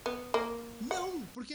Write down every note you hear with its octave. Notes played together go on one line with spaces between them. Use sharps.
B3
A#3
F#5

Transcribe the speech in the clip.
Kala. Não, porque